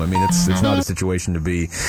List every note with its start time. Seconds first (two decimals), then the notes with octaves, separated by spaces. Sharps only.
0.15 A#5
0.29 F3
0.49 F#2
0.64 C#4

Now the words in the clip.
I mean, it's it's not a situation to be